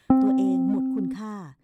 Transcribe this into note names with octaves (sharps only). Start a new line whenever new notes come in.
C4